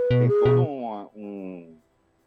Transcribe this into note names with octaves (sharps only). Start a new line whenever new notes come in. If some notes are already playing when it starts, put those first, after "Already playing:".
Already playing: B4
B2
G#4
B2